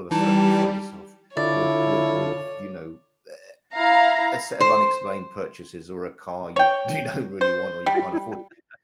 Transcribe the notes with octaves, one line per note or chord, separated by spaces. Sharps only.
E3 G3 D#4 E4 A5
D3 E4 F4 A4 C#5 D5
E4 F5 A#5
C5
C#5 G5
C5
G3